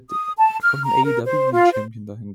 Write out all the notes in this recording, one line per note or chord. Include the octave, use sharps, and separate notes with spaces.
D#6
A5
F6
A#5
A#4
C5
F4
C5